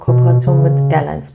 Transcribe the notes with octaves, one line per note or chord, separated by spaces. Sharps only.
B2
C#3